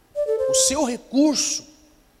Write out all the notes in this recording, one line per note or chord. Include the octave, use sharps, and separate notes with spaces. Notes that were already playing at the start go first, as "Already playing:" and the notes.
D5
A4
C5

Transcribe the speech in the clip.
o seu recurso,